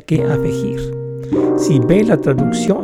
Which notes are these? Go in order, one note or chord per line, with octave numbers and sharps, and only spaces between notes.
C3 A#4
D4 D#4 F#4 G4 C5
F3 A#3 B3 F5